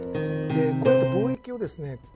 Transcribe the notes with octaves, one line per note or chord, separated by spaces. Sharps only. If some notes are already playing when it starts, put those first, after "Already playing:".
Already playing: F2 A#4
D#3
C3
C3 C5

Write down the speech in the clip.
でこうやって貿易をですね